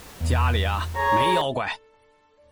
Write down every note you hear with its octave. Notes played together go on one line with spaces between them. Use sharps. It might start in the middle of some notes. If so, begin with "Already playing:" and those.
E2
G#4 C#5 A#5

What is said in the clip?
家里啊没妖怪。